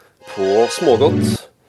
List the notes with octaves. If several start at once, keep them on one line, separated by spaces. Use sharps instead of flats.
C5 G#5 A#5 D#6 F#6 G#6
G2 A#2 A3 D4 F#4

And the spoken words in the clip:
på smågodt